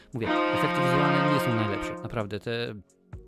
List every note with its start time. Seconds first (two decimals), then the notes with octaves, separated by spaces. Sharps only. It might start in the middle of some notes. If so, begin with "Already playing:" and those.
0.24 F3 D#4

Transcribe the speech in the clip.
Mówię, efekty wizualne nie są najlepsze. Naprawdę, te,